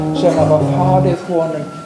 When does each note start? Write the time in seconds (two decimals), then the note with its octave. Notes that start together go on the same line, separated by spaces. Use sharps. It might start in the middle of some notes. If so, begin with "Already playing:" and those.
Already playing: D#2 D#3
0.16 C#4
0.38 G#1
0.60 C#3
0.82 C#2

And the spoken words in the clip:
sem hafa farið honum